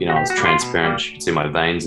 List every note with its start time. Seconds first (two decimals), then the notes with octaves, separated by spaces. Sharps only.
0.10 F#4
0.15 B2 G4
0.30 F#4
0.37 G3 A#3
0.45 F4
0.61 B2
0.84 G3 A#3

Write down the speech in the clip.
you know, I was transparent. She could see my veins